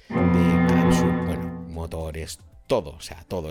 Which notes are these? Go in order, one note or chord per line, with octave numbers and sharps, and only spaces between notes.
F2 B2